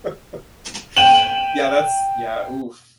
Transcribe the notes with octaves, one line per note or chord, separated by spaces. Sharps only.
G5 D#7 E7 F#7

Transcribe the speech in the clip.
yeah, that's yeah, oof.